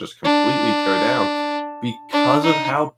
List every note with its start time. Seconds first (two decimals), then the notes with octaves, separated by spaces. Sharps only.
0.25 D4
2.12 D4
2.44 D#4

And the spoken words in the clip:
just completely tear down because of how